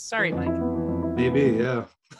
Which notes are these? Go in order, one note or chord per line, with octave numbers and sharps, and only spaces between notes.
E3
F2
E4
B3
E3
F2
E4
B3
E3
A2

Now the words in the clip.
Sorry, Mike. Maybe, yeah.